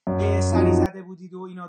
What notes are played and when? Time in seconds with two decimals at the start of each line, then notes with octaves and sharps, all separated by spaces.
0.07 F#2
0.52 F3 C4 D#4 F#4